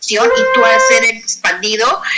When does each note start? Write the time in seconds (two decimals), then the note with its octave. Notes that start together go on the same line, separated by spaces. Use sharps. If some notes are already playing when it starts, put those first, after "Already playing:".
0.20 A#4
0.30 C5